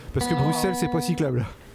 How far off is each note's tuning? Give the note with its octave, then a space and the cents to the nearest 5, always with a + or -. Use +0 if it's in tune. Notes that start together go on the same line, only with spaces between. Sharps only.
B3 -15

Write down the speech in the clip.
Parce que Non. Bruxelles, c'est pas cyclable.